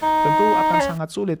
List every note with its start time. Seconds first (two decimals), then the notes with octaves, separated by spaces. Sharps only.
0.02 D#4
0.73 D#4
0.80 C#4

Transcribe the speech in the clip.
tentu akan sangat sulit.